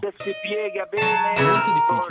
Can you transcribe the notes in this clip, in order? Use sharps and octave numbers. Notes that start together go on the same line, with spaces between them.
D#5
F#3 A5
C#3 E3 E5
A#4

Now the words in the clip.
se si piega bene, Molto difficile.